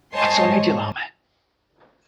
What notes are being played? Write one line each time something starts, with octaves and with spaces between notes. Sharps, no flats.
C5 C#5 D#5 G#5 A5 C6
G#2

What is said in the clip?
a co neděláme.